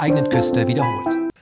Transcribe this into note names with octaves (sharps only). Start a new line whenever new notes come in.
D4 C5 D5
C4 F4 A4
C4
G#5 B5
E4 E5 G5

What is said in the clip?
eigenen Küste wiederholt.